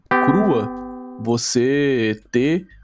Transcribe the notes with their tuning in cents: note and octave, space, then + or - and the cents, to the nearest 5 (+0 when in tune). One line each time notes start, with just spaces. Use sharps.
B3 +35 G4 -5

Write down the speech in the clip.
crua, você ter